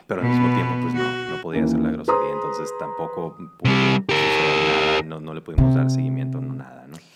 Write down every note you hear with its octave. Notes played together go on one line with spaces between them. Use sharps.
B2 B3
F#4
D#2 E3 A#3 C#4
G#4 B4 C5 A#5 C6 D#6
C3 G3
G4 A#4
C3